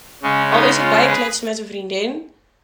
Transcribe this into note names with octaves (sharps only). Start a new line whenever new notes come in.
C#3 G#3 C#4
B3 D#4
C#4 F4
G#4 B4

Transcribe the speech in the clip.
Al is het bijkletsen met een vriendin,